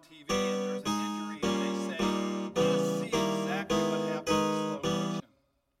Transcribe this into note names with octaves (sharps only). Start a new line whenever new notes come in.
G3 B3 G4 C#5
G#3 D#4 G#4
A#2 G3 A#3 C#4
A#2 G3 A#3 D#4
C#3 E3 G3 B3
D#3 G3 A#3 E4 A#4
D#3 G#3 B3 E4
D#3 G#3 D#4 G#4 B4
E3 G3 B3